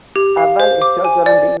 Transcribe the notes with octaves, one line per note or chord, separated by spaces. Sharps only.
G4
F5
C5
D6
G#5
D5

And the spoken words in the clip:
اول احتیاج دارن به این